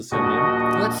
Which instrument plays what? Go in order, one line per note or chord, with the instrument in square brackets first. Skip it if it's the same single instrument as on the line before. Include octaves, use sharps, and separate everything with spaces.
[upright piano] D#1 A#1 [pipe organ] F#4 D#5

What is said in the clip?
es ja nehmen. Du hattest